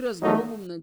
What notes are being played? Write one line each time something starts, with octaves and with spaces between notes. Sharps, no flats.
E2 D#3 F#3 A3 D#4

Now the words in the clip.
разгромом на